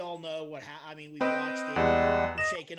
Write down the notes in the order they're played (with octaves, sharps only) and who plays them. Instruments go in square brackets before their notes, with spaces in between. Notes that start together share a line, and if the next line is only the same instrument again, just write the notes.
[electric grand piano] C4 B4 D#5 [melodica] G5
[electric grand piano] E2 [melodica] G3 G#3 F#5
[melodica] D#5 [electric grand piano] E7